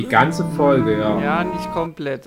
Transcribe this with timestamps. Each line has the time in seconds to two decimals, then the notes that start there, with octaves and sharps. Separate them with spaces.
0.10 E3 D4
0.54 E4
1.00 F#3 A3
1.36 D#4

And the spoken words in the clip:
Die ganze Folge, ja. Ja, nicht komplett.